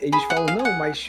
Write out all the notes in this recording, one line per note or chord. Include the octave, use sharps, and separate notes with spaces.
G#4 B5
F#5
G#4
F5
G#4
F#5